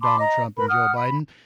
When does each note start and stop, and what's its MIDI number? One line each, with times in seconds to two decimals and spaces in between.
0.02 0.16 81
0.02 0.16 83
0.02 0.16 84
0.02 0.16 86
0.19 0.43 75
0.19 0.43 82
0.56 0.66 70
0.56 0.66 71
0.56 0.66 83
0.70 0.93 78
0.70 0.93 87
0.70 0.93 89
0.96 1.16 83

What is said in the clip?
Donald Trump and Joe Biden.